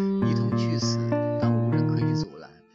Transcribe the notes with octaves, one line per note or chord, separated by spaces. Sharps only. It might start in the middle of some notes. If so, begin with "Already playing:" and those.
Already playing: G3
A#2
A#2
A#2
D4
A#2
D#3
D#3